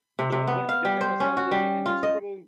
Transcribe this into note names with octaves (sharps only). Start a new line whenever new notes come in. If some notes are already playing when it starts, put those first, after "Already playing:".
C3
C3
B3
F5
G3
C5
C#4
F#4
G3
F4
D#5